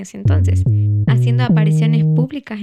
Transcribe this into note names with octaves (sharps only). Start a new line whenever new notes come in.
F#2
G#2
B2
D#3